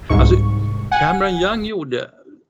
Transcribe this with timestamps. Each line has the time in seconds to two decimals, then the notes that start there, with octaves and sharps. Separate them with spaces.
0.10 C2 G#2 C#6
0.92 F#5 G#5